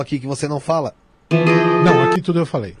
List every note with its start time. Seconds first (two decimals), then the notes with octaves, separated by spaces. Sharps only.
1.31 E3 F3
1.47 G#4 D#5 G5
1.88 A4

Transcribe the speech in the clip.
aqui que você não fala? Não, aqui tudo eu falei.